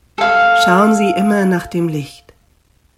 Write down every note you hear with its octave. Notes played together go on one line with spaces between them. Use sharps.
A4 F5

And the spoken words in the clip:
Schauen Sie immer nach dem Licht.